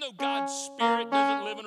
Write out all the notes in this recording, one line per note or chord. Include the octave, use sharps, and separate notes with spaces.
C#4
A#3
C#4